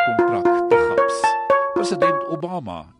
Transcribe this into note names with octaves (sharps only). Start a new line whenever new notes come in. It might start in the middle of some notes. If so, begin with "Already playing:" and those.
Already playing: F5
F4
F4
A#4
C#5
A5
C#5
F4
C#5